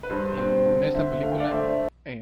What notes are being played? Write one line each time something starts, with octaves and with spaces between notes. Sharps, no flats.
B4
G2 C5
C5
C4
C5
D3
D3 C5 E5
A3 F5
G5
D5 F5
A3 C5 E5